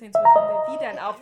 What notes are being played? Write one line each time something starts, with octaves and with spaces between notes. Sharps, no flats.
E5
A#5
D#5